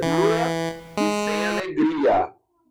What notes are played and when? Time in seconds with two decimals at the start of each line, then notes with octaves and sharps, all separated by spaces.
0.03 E3
0.97 G#3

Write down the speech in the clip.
dura e sem alegria.